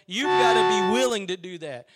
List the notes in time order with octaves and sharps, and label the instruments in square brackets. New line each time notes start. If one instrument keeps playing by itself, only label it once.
[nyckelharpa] F#4 A5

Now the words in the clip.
You've got to be willing to do that.